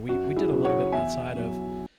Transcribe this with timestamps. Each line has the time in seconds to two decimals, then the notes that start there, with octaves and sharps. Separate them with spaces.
0.08 F#2 F#4
0.36 E4 G#4
0.51 C#3 F#3
0.65 C#5 F#5
0.92 E2 E5 G#5
1.35 B2 F#3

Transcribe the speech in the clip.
We we did a little bit outside of